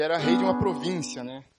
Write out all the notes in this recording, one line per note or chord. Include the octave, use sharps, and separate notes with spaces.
B3 C#4 D4 G#4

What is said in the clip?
era rei de uma província, né?